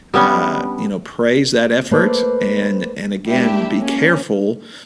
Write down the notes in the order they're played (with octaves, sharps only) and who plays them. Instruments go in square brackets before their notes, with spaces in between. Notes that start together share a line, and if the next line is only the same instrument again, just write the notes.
[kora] G3 B3 C#4 D4
[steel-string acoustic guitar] A3 A#3 B4 C5 D5
[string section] G#3 A#3 D4 E4 G4 E5
A#3 C#4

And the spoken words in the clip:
uh, you know, praise that effort and and again be careful